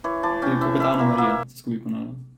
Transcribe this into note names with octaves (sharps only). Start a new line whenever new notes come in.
E3 C#5
E3 A5
C#4 G5
E3 E5
E3 E5
A#3
A#3 E5